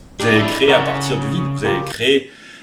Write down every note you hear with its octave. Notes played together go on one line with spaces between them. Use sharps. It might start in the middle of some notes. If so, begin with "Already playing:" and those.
D4 D#4 G4
E4 A4 D5
C#3 A#4 D5 F#5
F4 G4 A#4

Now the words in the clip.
Vous allez le créer à partir du vide. Vous allez le créer,